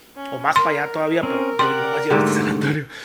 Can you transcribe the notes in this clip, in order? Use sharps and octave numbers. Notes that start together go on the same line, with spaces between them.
C#4
A#4 C6
C4 C#4 A#4
G4 D5 F#5 C6
G#2 D3 G3 A3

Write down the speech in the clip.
o más para allá todavía, pero yo nomás llego hasta San Antonio,